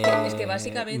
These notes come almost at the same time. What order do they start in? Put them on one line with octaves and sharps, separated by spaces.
E5 G#4 D4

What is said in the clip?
que, es que Eh, básicamente.